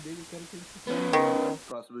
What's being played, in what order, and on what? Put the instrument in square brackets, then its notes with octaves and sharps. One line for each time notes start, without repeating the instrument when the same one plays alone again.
[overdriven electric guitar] B3 C#4
[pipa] D#3